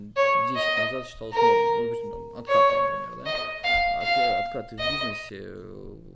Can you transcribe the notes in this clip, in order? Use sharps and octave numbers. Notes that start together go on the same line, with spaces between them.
C#5
D#5
A#4
C#5
D#5
F5
F5
D#5